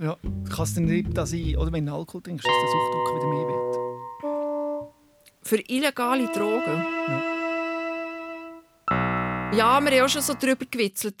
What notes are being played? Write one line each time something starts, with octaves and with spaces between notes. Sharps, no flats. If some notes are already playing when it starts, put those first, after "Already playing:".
F#2 G3
G#2
G#3
A#1 E2
C2
B2 A#5 C6
D4
E4 E5
B1 E6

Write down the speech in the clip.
Ja. Kann es denn nicht sein, oder wenn du Alkohol trinkst, dass der Suchtdruck wieder mehr wird? Für illegale Drogen? Ja. Ja, wir haben auch schon so drüber gewitzelt.